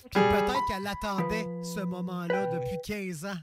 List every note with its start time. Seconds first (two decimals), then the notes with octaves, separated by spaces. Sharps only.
0.15 G3 G#4
0.55 B5
1.18 F3 B4
2.30 B4 G5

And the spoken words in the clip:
Puis peut-être qu'elle attendait ce moment-là depuis 15 ans.